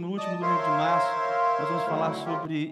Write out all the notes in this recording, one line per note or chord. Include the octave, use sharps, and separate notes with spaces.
D5 D#5 A5 D6 D#6
A#4 C5 C#5 E5 F5 C6
D3 F#3 A3 E4
C4 F4 G4 A#4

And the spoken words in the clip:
no último domingo de março, nós vamos falar sobre